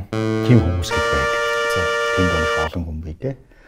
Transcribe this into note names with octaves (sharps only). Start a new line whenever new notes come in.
A2
A#4 D5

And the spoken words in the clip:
Тим хүмүүс гэж байдаг. За. Тэнд бол их олон хүн бий дээ.